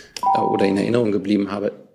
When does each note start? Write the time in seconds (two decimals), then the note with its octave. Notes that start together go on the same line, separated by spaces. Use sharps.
0.23 B5
0.26 G5
0.30 A#5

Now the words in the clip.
äh, oder in Erinnerung geblieben habe.